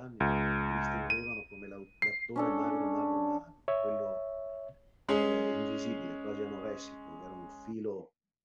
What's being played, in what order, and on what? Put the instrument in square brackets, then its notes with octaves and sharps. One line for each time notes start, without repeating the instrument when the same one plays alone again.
[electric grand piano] C#2
D#7
C7
[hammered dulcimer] C#4 D4 A4
[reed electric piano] C#5 E5
[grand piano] G#3 C#4 G#4